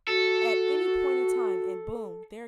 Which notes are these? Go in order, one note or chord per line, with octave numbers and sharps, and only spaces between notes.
F#4 A4